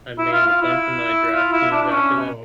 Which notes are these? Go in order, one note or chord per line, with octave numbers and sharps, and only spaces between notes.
E4
F4
F4
E4
F4
E4
D4
D4
C#4